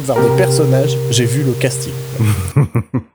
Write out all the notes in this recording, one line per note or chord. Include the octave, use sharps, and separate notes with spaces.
C3 G4 A#4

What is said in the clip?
de voir des personnages, j'ai vu le casting.